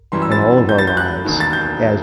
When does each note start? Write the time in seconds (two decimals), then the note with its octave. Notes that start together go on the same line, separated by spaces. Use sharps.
0.12 F#2 E3 G3 C6
0.22 E6
0.32 A6
0.69 G6
0.78 A6
0.87 G6
0.97 F#6
1.25 E1 D#2 D#3
1.40 A6
1.53 G6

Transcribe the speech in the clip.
in all of our lives as